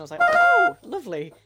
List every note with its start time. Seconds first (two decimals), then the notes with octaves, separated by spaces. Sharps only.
0.20 F5
0.28 D#5
0.35 F5